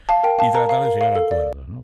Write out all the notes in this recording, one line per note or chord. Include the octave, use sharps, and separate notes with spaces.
F5 A5
A#4 G5
F5 A5
A#4 A#5
F5
A#4
F5
A4
D5